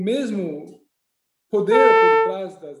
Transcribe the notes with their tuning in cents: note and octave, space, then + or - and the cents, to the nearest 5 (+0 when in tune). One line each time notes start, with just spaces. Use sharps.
A4 +25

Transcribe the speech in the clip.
mesmo poder por detrás das,